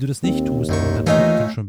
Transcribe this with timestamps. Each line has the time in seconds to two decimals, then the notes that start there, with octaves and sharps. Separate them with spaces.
0.24 D#2 C4
0.69 C2 F#2 D#3 C#6
1.06 E3 A3 C#4 D#4 F4 D#5 A#5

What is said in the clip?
du das nicht tust und dann rückt dann schon